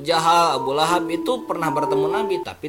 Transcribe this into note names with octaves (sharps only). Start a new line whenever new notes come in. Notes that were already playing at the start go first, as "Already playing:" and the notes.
Already playing: F4
F#4 A#5
B5
A#4
A#5
A4 B5
E4
D#4
D#4
D4 A#5
G4 A5
F4 A5